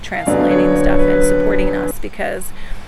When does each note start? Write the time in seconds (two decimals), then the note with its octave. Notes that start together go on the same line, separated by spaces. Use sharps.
0.16 F5
0.26 F#2 D3 F#3 B3 D5
0.51 C#5
0.75 C#5
0.99 B4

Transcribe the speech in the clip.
translating stuff and supporting us because,